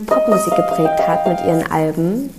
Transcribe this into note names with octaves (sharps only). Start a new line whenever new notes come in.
D#5
D#5
F5
F5
G5
F5
G5
F5